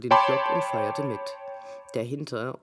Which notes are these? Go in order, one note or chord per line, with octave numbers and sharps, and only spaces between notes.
C#5 G5 A5 B5 C6 D6